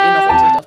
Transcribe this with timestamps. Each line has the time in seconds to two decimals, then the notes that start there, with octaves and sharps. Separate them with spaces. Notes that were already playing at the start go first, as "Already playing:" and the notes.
Already playing: G4
0.29 A5